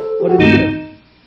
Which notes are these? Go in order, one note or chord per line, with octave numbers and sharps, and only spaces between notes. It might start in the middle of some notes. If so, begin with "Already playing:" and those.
Already playing: A4 C5
G4
F#4
G2 D#3 A3 C4 D#4